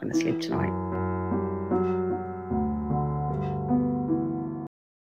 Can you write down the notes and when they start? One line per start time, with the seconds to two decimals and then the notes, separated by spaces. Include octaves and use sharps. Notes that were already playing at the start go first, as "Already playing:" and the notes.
0.13 E3
0.52 F#2
0.92 F#2
1.31 G3
1.71 F#3
2.10 F#3
2.50 D2
2.90 D3
3.29 G2
3.69 B3
4.08 E3